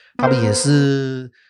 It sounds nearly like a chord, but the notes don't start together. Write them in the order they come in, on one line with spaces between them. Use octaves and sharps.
B3 C5 A#4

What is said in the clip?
他们也是